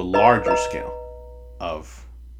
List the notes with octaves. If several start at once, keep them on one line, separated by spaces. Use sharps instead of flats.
B4 D#5 A#5
B4 D#5 A#5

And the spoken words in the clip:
a larger scale of